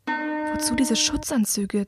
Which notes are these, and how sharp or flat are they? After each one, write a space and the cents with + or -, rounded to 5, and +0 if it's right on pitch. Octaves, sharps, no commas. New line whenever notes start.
D#4 -35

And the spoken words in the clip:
Wozu diese Schutzanzüge?